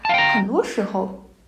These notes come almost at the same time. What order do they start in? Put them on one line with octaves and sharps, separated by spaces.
A5 F5 G5 A#5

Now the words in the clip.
很多时候，